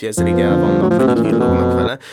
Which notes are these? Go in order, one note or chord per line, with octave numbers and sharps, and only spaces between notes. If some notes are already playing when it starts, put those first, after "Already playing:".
F2 F3
B3
D3
G3
A2 F#3
F3
C3 C#4
B2
A#2 E3
A2
A#2 A3
B2
F2